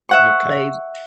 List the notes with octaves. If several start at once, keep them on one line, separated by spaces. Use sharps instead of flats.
E5 F#5 C#6